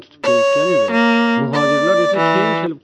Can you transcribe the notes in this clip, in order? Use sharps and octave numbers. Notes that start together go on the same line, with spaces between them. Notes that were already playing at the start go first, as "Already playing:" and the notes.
C#5
A#3
D5
E3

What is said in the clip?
tutib kelishgan edi. Muhojirlar esa keyin kelib